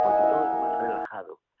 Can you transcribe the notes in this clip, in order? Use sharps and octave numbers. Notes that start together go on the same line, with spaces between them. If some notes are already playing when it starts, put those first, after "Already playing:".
Already playing: A#3 D#5 F#5 G#5
E4
E4 E5
A#3
A#3
E4
E4